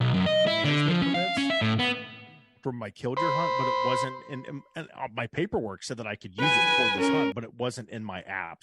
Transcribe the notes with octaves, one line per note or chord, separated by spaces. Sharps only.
B1
F#2
D#5
E4
D3
F3
C#4
F5
C#4
E5
A2
B3
C5 B5
B4 G#5
C#4 A#4